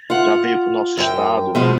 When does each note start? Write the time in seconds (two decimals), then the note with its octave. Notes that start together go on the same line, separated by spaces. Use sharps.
0.10 F4 F#5
0.97 F#2 G5
1.55 B2 F3 G#3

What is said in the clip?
já veio para o nosso estado